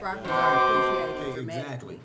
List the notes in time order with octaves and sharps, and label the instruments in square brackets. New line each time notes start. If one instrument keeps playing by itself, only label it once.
[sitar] F2 B2 [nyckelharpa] C5 D6